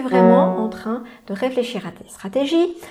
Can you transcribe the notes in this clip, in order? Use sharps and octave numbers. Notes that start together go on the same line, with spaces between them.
F#3